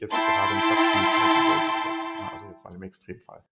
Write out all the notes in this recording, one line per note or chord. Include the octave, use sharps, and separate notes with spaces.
E4 G5 A5 C6